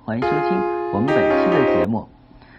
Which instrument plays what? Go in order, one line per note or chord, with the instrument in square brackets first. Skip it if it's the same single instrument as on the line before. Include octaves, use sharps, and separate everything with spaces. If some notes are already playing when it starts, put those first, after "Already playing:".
[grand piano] F4 G#4
D#4 G4
C#4 F4
D#4 G4
C5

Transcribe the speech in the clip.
欢迎收听我们本期的节目。